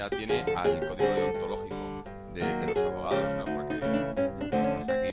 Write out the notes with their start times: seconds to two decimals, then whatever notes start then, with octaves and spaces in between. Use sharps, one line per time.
0.12 G4
0.29 D3 F3 G#4
0.47 A4
0.65 D#2 G#4
0.82 G4
0.99 D3 G3 C4 G#4
1.17 A4
1.34 G2
1.71 D3 G3
2.06 G2
2.40 D#3 F#3 A#3
2.68 A4
2.76 F#2 G#4
3.11 C#3 F3 G#3 G4
3.46 D2 D#4
3.70 D#4
3.81 C#3 E3 A3
3.93 D4
4.16 G2 C#4
4.41 D4
4.52 D3 F3 A3 C4
4.64 C#4
4.88 C4